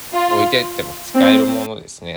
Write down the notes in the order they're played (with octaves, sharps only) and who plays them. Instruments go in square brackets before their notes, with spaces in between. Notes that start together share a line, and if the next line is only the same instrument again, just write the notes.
[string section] F4
C4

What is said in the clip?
置いてっても使えるものですね。